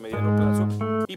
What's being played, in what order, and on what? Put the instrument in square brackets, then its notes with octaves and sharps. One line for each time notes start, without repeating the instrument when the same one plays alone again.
[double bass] G#2 [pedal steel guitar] G#3
[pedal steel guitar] A3